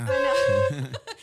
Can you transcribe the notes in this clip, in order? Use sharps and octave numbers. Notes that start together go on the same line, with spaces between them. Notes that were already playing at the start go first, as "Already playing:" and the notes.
C5 C#5